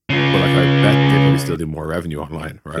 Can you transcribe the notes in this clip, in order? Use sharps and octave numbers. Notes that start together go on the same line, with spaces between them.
C#3 F4